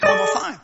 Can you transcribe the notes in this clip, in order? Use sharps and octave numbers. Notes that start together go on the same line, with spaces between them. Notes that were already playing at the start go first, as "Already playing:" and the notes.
G#4 A4 D5 D#5 C#6